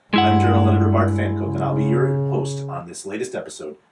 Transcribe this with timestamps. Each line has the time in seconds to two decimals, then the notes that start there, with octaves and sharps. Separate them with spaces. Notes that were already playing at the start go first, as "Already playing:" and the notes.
0.14 G2 G#3 E4 F#5
1.45 C#3